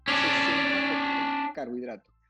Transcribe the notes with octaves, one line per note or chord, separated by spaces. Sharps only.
C#4 D4